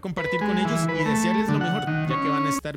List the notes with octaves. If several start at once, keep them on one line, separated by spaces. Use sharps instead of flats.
B4
G#3
E3
B4
A3
D3
F#5
D#3
C#4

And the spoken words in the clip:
compartir con ellos y desearles lo mejor, ya que van a estar